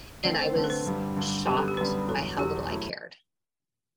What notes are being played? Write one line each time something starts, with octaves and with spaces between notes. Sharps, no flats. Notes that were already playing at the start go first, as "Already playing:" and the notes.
D3 A3 C4 D5
C5
D3 A3 C4
A4
B4
G2 D3 G3
G2 D3 G3
F#2 D3 G3 B3 G4
A4
G4
F#2 D3 G3 B3 B4
E2 B2 F#3 A4
E2 B2 F#3 G4
F#3 A3 E4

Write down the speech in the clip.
And I was shocked by how little I cared.